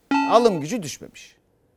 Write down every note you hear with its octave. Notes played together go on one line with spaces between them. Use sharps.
C#4 A5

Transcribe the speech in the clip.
Alım gücü düşmemiş.